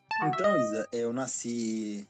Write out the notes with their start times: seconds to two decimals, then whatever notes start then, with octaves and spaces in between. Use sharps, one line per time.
0.11 A5
0.22 F#4
0.33 E5
0.44 D#5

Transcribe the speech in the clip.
Tá. Então, Isa, eu nasci